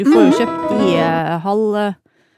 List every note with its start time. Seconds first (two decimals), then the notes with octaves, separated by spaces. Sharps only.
0.12 G4
0.15 D#4 G#4
0.31 E4 A#4
0.36 B4
0.47 E4
0.58 D#4 B4
0.71 B3
0.79 C#4 C#5
0.94 A#3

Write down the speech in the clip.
Du får jo Mhm. kjøpt de eh, halve